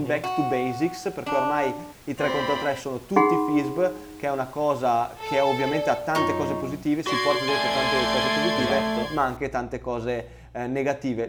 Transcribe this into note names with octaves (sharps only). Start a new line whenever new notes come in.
F#4
D4
D2 C4 C5 D5 B5
D#4 G#4 F#5 B5 C6
A4
D5
F#2 D#4 F4 C#5 D#5 C#6
F#4 D5 C6 G#6
A3 G#5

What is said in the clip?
Mhm. back to basics, perché ormai i 3 contro 3 sono tutti FISB, che è una cosa che ovviamente ha tante cose positive, si porta dietro tante cose positive, Esatto. ma anche tante cose eh, negative.